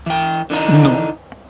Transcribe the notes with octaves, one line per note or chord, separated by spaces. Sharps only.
E3 G5
D3 E3 D4 D#4